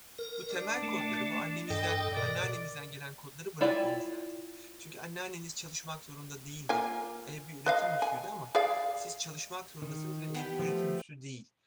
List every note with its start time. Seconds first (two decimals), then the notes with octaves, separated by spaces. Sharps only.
0.19 A#4
0.53 D4
0.83 A3
1.70 G2 A4 D#5 G5
2.17 B2 A#4 D5
3.61 E4 F4 D5 G5 G#5
6.69 A#3 F4 G#5
7.66 B4 D#5 F5
8.02 G#5
8.55 G#4 D5 F5
9.82 D#3
10.34 B3 G4 B4
10.59 F3 A3 F4